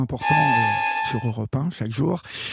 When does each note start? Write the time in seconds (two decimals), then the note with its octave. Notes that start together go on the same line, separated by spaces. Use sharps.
0.23 G#5 A5